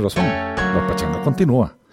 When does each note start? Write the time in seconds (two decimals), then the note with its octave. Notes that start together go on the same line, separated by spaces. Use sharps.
0.16 F2 A3 C#4 G4 A4 C#5
0.57 D3 F#3 A#3 F#4 C#5 C#6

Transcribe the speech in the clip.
razón. La pachanga continúa.